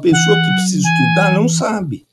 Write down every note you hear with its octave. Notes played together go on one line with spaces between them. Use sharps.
E3 F#5
F#3
E3 G#5